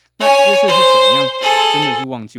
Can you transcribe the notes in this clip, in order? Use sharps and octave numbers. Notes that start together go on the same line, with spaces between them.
C#5 G#5
C5
G#4 A4